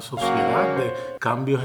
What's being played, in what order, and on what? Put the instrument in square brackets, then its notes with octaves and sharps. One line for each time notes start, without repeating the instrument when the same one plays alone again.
[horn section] C#3 F#3 A#3 C#4 [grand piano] F5
[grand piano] F#5
F#5
F5
C#5
C5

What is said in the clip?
sociedad, de cambios